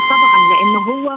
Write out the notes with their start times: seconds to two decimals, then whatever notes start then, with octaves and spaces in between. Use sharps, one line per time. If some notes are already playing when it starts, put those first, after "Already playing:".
Already playing: C6